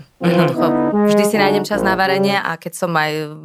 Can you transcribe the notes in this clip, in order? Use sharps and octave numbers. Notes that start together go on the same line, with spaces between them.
E3 C4 F4
D3 B3 D#4 E4
G#3
D3 G#3 D4 D#4 F#4 G#4
A#1
C#3 G3